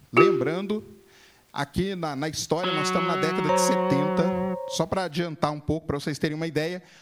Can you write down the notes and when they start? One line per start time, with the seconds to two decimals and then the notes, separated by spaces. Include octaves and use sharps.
0.17 F4 G4
2.64 F#3
3.49 C5 C#5 A#5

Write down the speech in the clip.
Lembrando, aqui na, na história, nós estamos na década de 70. Só para adiantar um pouco, para vocês terem uma ideia,